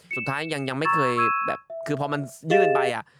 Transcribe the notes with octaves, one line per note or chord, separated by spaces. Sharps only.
C#7 E7
A#5 C#6 E6 G#6 A6 E7
C#6 E6 G#6 D#7 E7
E5
G4 G#4 D#5 F5 A6 E7